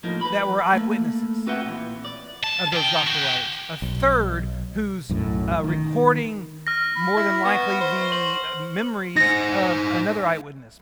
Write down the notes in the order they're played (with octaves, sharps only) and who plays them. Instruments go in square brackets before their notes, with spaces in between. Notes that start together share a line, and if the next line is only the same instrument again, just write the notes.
[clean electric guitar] A2 F3 A#3 D#4
B4 B5
A3 A#3
C4 F#4 B4 E5 F#5 G5
A#2 E3
D5
[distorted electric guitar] A5
D#3 G5
F#4 G5
[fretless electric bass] B1
B1 F#2 A2
D#3
[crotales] F6 A#6
[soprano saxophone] B5
E4
[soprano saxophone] B3 [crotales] C#6
[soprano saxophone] C5
[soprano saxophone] C5 [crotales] F#7
[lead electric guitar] D#4 C5 [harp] A#6 C#7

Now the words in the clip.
that were eyewitnesses of those gospel writers, a third who's uh, recording more than likely the uh, memories of another eyewitness.